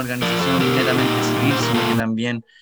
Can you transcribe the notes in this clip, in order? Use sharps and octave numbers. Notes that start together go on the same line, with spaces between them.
F3 A#4 D5
A4 C5
D3 G4 A#4
F4 A4
A#2 D#4 G4
A#2
C5
A#4
A#3 F4 A4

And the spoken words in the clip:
organización netamente civil, sino que también